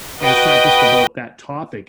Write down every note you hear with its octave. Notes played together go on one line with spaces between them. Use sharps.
F#4 B4 D#5 G5